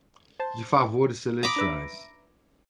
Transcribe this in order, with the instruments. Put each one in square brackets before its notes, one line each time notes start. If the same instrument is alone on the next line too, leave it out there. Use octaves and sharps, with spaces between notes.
[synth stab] C5 A5
[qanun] A#5 B5 D6 [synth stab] D#6
[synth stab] D4 B4 E5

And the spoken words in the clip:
de favores celestiais.